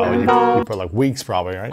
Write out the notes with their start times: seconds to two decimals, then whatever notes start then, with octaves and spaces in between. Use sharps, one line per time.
0.03 A#2 F#3
0.28 F#4 A#4